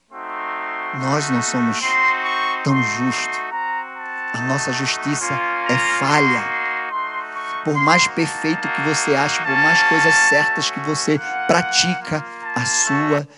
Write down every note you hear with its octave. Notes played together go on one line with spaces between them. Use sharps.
A3 C4 D#4 F#4 C6
A3 D#4 F#4
C4 D#4 F#4 C6
C#6
A3 D#4 F#4 C6
C6
C4 F#4 A#5
A5
A3 D#4 F#4
A#3 C#4 F4
A#5
A#3 D#4 F#4 C6
C6
A3 D#4 F#4 C6
C#6
A#3 D#4 F#4 C6
A5
A#3 D#4 F#4
A#3 C#4 F#4 A5
A3 C#4 F#4
A#3 F4 F#5
A#3 F4
A5
A3 C#4 F#4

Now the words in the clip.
Nós não somos tão justos. A nossa justiça é falha por mais perfeito que você ache, por mais coisas certas que você pratica, a sua